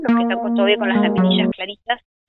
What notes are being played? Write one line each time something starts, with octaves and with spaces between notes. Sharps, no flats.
A#3
G#3
F#3